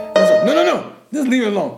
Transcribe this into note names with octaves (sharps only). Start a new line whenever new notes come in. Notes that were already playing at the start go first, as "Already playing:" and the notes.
Already playing: A3 D#4
D#5